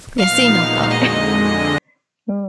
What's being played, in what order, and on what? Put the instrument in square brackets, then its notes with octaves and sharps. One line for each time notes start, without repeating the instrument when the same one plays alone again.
[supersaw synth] A#2 F3 B3 D#4 [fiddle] F5
[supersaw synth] A#2 G#3 D#4 F#4
[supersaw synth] F2 D3 G#3 [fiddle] D#5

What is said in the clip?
安いのを買う。う